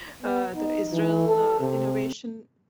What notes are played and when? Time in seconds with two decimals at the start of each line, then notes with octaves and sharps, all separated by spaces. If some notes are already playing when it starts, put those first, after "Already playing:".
0.22 B3
0.55 D#4
0.92 E3
1.28 A4
1.60 C3